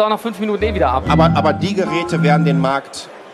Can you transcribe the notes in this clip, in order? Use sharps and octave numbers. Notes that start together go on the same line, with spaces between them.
D#2 D4 B4 D#5
D2 B2 E3 B3 D#4 B6
G2 F3 G#3 G5 F6
D#3 G#3 A3
F4 F5 G#5 C6 E6
D#3 E3 A3 B4 F6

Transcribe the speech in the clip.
auch nach fünf Minuten eh wieder ab. Aber, aber die Geräte werden den Markt